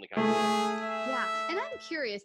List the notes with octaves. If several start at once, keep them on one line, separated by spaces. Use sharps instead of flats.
A3 G#4
E5